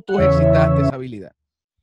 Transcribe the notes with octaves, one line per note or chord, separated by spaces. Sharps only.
F#5
E2 C#3 E3 C#5 E5